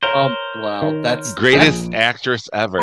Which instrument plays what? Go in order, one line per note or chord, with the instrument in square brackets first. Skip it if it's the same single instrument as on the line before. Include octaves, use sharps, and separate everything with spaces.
[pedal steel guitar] A#4 C5 [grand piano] C#5 A#5
[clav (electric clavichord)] D#3
[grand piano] A#1 D7 [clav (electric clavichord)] G#4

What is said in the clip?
Oh well, that's Greatest actress ever.